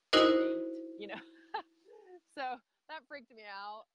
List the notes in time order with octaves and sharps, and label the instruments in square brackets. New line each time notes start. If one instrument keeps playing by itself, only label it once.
[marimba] D#4 E4 F#4 A#4 C5 D#5